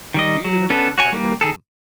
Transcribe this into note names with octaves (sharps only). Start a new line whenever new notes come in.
D#3 G3 D#5
F#3
B3 C#4 D4 A4 B4
F#4 C#5 G#5
G3 A#3
D#3 G#4 A4